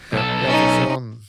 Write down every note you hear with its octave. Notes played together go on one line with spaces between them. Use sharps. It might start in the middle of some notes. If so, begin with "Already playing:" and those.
B1 A4
C#4 D#4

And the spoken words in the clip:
Ja. Iallfall så,